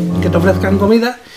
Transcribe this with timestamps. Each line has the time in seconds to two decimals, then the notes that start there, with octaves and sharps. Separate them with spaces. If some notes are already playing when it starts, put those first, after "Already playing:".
Already playing: F1 F2 D#3
0.10 F#2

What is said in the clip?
que te ofrezcan comida.